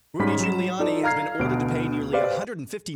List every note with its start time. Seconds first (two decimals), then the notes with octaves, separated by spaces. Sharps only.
0.19 G#2 G3 C#4 B5 B6
0.40 F#3 E7
0.79 D#4 F4 A4 D5 A5
1.03 F5 A#5 F6 G#6 C7
1.39 D2 B2 B4 D7
2.13 G4 B4 C5 D5 F5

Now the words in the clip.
Rudy Giuliani has been ordered to pay nearly $150